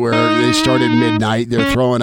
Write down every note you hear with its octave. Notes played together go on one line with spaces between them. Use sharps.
D#4
C#4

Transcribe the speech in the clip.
where they start at midnight. They're throwing